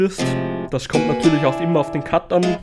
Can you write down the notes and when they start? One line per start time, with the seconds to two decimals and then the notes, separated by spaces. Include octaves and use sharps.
0.18 A2 C3 F3 G#3
0.93 A#3 F#4 B4 G#5
1.22 D#3 D4 E4 G#5
2.43 G#3 E4 F4